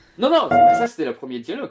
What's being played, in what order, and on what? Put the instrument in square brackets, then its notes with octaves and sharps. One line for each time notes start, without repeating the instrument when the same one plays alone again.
[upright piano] F5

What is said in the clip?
Non, non, bah, ça c'était le premier dialogue.